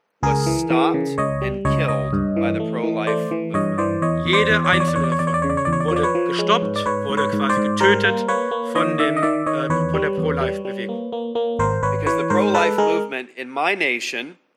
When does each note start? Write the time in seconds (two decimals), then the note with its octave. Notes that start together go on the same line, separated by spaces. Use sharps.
0.23 C#2 G#4 A#4
0.46 E3
0.70 E3
0.94 C#3
1.18 C#2 C#5 D#5
1.42 G3
1.65 C#2 C#5 D#5
1.88 C#2 C#5 D#5
2.13 G2
2.36 E3
2.60 A3
2.84 E3
3.07 A3 C5 D5
3.31 E3
3.54 G2 C#5 D#5
3.78 E3 C5 D5
4.02 E2 C#5 D#5
4.26 E2
4.33 C5 D5
4.50 E2
4.64 C#5
4.73 E2 D5
4.80 C#5
4.88 D5
4.96 E2 C#5
5.04 D5
5.12 C#5
5.19 E2 D5
5.27 C#5
5.34 D5
5.42 C#3 C#5
5.50 D5
5.57 C#5
5.65 E2 D5
5.73 C#5
5.80 D5
5.88 C#5
5.91 F3
5.96 D5
6.03 B4 C#5
6.15 F3
6.39 G#3
6.62 G#2
6.76 D5
6.86 G#2 B4 C#5
7.10 G#2
7.17 B4 C#5
7.33 G#2
7.49 C5 D5
7.57 G#2
7.81 G3 A#4 C5
8.04 A#3
8.28 A#3 B4 C#5
8.51 A#3
8.75 D#3 C#5 D#5
8.99 D#3 D5 E5
9.17 D#5
9.22 D#3 D5 E5
9.46 D#3 C#5 D#5
9.70 E2 B4 C#5
9.94 G3
10.18 E2
10.41 G3
10.65 G3
10.89 A#3
11.12 A#3
11.35 A#3
11.59 G#1 A#4 C5
11.83 G#1 B4 C#5
12.06 E3 B4 C#5
12.30 G#2 A#4 C5
12.54 G#3 A4 B4
12.78 G#3 G#4 A#4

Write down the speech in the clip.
was stopped and killed by the pro life movement. Jede einzelne davon wurde gestoppt, wurde quasi getötet von, dem, äh, von der Pro-Life-Bewegung. Because the pro life movement in my nation